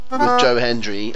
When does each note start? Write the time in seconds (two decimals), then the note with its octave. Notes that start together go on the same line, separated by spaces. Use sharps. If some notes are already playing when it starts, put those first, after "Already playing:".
0.12 C4
0.19 D4
0.25 B3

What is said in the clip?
with Joe Hendry.